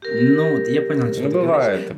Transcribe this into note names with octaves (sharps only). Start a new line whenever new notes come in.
G4 A#4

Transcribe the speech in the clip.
Ну, вот я понял, что Ну, ты бывает говоришь.